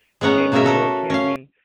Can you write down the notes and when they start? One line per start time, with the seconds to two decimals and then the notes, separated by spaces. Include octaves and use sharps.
0.21 G#3 B3 C#4 F#5 A#5
0.52 B2 A#3 C#4 G#4 A#4 E5
0.64 F#4 A4 A#4
1.10 C#4 F5